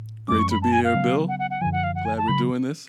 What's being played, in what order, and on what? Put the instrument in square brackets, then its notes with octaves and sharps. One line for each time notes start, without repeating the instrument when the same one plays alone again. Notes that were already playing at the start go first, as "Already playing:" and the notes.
Already playing: [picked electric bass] A2
[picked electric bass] F#2 F3 G#3 C#4 [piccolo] D6
[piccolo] C#6
B5
A5
G#5
F5
[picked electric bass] C#3 F#3 B3
[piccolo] F#5
F#5
F#5
[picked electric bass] F#2 D3 F3 [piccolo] G#5
[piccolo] F#5
F5
F#5
G#5
A5
[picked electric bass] C#3 F#3 [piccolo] B5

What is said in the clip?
Great to be here, Bill. Glad we're doing this.